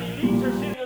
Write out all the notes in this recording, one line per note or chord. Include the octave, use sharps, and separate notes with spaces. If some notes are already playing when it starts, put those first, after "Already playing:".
Already playing: A#1
A#2 G3 A#3